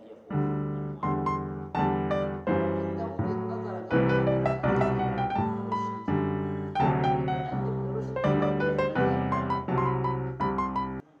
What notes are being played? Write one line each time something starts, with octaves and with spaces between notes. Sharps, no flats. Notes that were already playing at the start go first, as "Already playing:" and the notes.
D2 D3 G3
E2 D3 G3 C6
C6
E2 D3 G3 A5
D5
F#2 E3 G3 C5
A2 F#3
C2 C3 E3 G3 B4
B4
D5
E5
C2 B2 G3 D5
E5
F#5
G5
G5
A2 G3 A5
B5
F#2 D3 G3
G5
D2 C3 F#3 A5
G5
F#5
C2 C3 G3
C5
D2 D3 G3 D5
D5
B4
C5
E2 C3 G3 B4
C6
B5
C2 C3 F#3 A5
C6
B5
B5
C2 C3 G3 B5
C6
B5